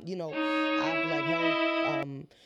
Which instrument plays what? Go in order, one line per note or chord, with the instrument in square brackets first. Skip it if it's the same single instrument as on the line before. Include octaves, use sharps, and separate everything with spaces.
[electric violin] D#4 [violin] C#5
[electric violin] E4
[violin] D#5